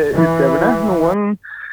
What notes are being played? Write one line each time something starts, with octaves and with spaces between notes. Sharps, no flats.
E3